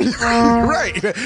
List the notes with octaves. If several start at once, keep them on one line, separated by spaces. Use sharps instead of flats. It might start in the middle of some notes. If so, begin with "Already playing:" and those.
A#3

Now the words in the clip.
right.